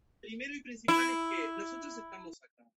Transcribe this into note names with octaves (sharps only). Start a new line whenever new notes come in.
E4